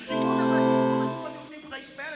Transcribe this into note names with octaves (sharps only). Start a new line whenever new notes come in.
C3 A3 E4 C5